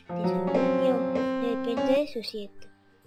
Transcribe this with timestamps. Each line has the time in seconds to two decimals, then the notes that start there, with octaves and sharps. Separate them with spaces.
0.09 F3
0.24 F#3
0.47 C#4
0.55 C4
1.15 C4
1.77 C#4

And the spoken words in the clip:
de su habitación le despertó de su siesta.